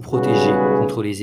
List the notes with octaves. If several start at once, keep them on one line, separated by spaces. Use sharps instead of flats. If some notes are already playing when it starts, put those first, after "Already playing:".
B1 C#3 G3 F#4 G#4 B4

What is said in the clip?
protéger contre les